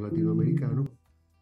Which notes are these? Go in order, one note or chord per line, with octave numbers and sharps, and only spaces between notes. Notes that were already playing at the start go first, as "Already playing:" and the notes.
E3
C#3
C#3